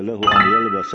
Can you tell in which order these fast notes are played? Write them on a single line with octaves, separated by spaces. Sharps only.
F#7 D#6 A6 E6 B6